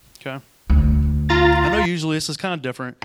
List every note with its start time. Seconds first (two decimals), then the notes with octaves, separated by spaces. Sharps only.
0.70 D2
1.29 F4 A#5 A6